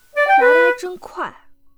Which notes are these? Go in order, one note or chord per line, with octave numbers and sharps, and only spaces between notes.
D5
G5
B4